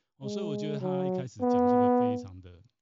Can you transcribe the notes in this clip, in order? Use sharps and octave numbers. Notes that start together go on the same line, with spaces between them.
G#3
F#3
B3